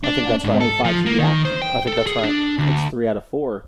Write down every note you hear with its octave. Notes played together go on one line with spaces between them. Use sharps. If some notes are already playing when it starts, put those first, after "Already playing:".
D4
G#2
A4
F3
A#3
D#3
C5
G5
A4
G#4
D4
D2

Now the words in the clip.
I think that's right. Twenty-five should be action. i think that's right It's three out of four.